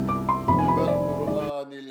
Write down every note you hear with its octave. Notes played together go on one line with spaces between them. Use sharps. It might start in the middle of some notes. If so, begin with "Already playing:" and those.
Already playing: C2 C3 G3 B3
D6
C6
F1 F2 C3 D#3 B3 B5
G#5
B5
C5
D5
D#3 G#3 D5